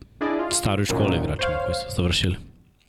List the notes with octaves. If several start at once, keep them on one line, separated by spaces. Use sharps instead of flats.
D4 E4 G#4 D5 D#5
F4
F#2 A#2 D#3 F#3
C5 C#5 F5